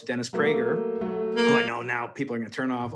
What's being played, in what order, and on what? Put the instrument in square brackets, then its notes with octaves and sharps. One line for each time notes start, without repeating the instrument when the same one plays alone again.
[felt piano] F#3 A3 A#3
F#3 A3
[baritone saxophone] A#3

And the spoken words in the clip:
to, Dennis Prager who I know now people are going to turn off.